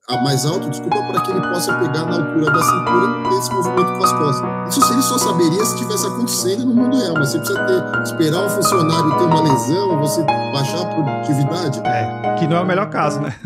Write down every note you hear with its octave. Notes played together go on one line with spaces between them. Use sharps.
B2 F#5
A#3 D4
B2 G#5
D#6
A#3 D4
F#6
B2 F6
A#3 D4
B2 F6
D#6
D6
D#6
A#3 D4 B5
B2 B5
B5
F#3 B3
D6
B2 D#6
F#3 B3
B2 D#6
F#3 B3 B5
B2 D6
F#3 B3
A#2
G#3 B3 D#4
A#2 F6
F6
G#3 B3 D#4 F#6
A#2 F6
G#3 B3 D#4
D#6
A#2 D6
B5
G#3 B3 D#4 B5
A#5
A#2 A#5
G#3 D#4
A#2 G#5
G#3 D#4
A#2 F5
G#3 D#4
A#2 F#5
G#3 D#4 F#5
D#3
G#3 D4